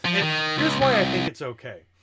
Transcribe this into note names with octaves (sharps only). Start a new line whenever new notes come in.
F3
D#3
C#2
C2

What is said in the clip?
And here's why I think it's okay.